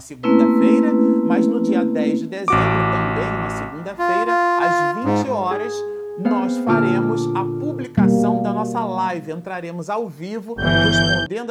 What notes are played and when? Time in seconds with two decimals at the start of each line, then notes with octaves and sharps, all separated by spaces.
0.23 A3 A#3 C4 C#4 E4 B4
2.48 A1 F#4 D6
3.99 F4
4.27 F4
4.60 F4
5.04 G#2
5.51 G#4
6.25 B3 C4 F5
6.67 A#2 D3 D4 F4 D6 F6
7.97 B2 G3 A#3
10.58 G1 E3 G6